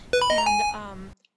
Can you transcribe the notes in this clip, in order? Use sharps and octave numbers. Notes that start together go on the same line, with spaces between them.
B4
B5
D#5
A#5
G#5